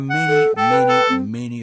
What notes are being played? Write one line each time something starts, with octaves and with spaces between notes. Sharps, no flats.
F#5
A4
A4 G5
B4
A4
C4